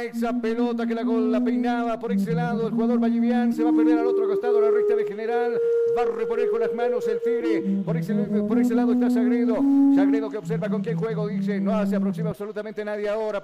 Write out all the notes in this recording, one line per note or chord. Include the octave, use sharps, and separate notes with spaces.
A#3
B3
A#3
B3
A#3
B3
G3
E3
G#3
G#3
A#3
D#4
G4
G#4
A#4
A#4
G#4
A#4
B4
A#4
A#4
E4
G3
E3
G#3
G#3
B3
B3
C#4
E3
G3
E3
E3
G3
E3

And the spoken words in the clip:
Esa pelota que la, la peinaba por ese lado. El jugador Vallivian se va a perder al otro costado. La recta de general. Va a reponer con las manos el Tigre. Por ese, lado está Sagredo. Sagredo que observa con quién juego. Dice, no se aproxima absolutamente nadie ahora.